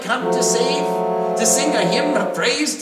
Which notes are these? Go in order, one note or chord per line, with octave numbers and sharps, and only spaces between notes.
F3 F#3 A3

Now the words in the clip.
come to save? To sing a hymn of praise